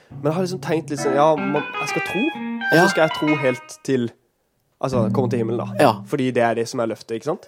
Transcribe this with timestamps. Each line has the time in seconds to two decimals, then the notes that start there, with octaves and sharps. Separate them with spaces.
0.10 D1 C#3 B3
0.97 A#3 E4 D5 F#5
1.38 G3
1.56 B4
1.74 G#4
1.89 G4
2.07 G#5
2.35 A#3
2.61 G5
2.90 F5
3.11 B5
3.28 D#4
3.40 D#4
4.93 A#2 G3